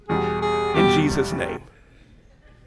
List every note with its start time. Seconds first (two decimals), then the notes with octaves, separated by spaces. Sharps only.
0.08 E2 B2 G3 G#4
0.42 G#4
0.74 E2 B2 G3 G4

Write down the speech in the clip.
in Jesus' name.